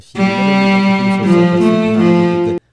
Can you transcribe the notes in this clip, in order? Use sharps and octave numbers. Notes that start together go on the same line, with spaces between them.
G3
F3
A3
F3